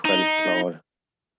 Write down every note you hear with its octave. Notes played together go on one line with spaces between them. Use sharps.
D#4